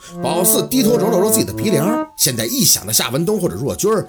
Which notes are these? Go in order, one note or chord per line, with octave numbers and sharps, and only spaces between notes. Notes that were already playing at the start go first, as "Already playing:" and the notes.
F3
A3
D3
D3
F3
A3
A2
A2
A3
D#4